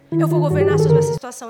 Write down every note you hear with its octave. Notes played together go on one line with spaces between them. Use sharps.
D#3 E4
D#3 F4
G2 F#4
G4
D#3 G#4
A4
D3 A#4